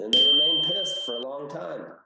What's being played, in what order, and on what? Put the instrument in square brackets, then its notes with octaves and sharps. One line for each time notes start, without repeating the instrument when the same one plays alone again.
[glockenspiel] G7